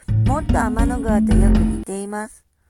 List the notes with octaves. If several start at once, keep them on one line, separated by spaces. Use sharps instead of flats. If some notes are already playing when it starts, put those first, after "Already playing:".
A2
D#4
B3
C#4
A3
F1
E4